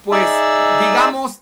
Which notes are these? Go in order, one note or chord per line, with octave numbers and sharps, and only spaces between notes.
D#4 G#4 D5 E5 E6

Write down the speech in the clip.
pues digamos,